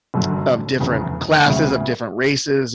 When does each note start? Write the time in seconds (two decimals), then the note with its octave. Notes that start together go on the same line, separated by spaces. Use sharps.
0.14 G1 F#2 D3
0.80 F1 E2 C#3
1.45 D2 C#3 E3 G#3 B3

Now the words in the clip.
of different classes of different races.